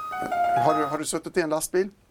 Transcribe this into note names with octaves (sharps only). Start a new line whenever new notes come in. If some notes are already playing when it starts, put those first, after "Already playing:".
Already playing: D#6
F#5
F5
F5
G#5
D#6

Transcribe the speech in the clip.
Har du, har du suttit i en lastbil?